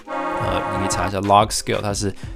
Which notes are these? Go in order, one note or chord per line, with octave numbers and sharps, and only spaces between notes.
F3 C#4 D#4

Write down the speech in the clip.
呃，你可以查一下 log scale，它是